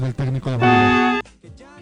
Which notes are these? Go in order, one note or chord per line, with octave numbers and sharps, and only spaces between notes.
B3 F#4 G#4 F#5 A5